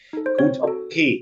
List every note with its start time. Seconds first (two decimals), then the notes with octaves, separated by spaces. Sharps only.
0.13 D#4 A4
0.26 C5
0.39 C4 C#5
0.64 F#4 A4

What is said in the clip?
Gut, okay.